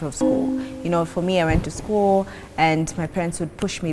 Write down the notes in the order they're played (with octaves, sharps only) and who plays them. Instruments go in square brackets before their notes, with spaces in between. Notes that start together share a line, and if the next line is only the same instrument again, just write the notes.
[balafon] C4 D#4 C5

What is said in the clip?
of school. You know, for me, I went to school, and my parents would push me.